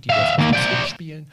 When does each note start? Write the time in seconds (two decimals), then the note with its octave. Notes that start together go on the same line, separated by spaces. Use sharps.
0.10 E5 F5
0.38 D#2 A#3
0.53 C5 D5